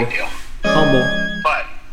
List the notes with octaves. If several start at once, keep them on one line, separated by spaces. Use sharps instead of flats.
F3 G#3 C#4 G#4 D5 D#5 G#6